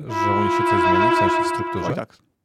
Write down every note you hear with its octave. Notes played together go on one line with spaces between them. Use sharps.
E4 F4